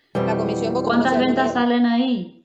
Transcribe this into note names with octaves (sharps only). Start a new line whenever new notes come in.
F2 B2 E3 G3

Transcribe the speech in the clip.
La comisión, ¿Cuántas ventas salen ahí?